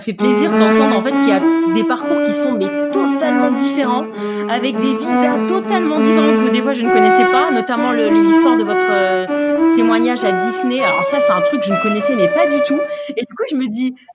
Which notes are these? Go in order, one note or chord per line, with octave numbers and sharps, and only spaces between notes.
G#3
A3
C#4
E4
D4
D4
C#4
B3
C#4
A3
G#3
A3
B3
A3
A3
A3
F#4
D4
E4
F#4
D4
E4
F#4
C#5
D5
E5
D5